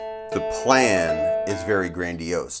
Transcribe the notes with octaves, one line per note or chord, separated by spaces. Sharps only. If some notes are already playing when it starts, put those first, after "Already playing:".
Already playing: A3
A3
G2 G5
E5
D5
A3 E5
A2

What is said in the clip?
the plan is very grandiose.